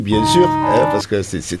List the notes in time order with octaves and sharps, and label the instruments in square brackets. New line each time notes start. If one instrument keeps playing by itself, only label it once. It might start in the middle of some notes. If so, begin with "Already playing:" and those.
[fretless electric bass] C#2 G2 [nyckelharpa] D#4 [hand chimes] A#5
[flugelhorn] D4 [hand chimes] G#5 B5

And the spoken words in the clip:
bien sûr, hein, parce que c'est